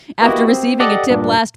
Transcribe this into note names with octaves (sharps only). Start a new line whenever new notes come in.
A#3 B3 E4 F#4 G4 D#5
C4
G4 A4 D5 D#5 F#5
G2 A#2 D4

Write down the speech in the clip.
After receiving a tip last